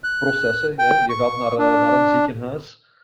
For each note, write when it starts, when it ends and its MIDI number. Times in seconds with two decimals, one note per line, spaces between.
0.04 0.66 90
0.79 1.05 79
1.10 1.55 85
1.58 2.25 62